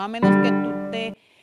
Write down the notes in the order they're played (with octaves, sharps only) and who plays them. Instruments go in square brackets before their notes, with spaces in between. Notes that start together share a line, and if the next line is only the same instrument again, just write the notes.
[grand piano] D3 G3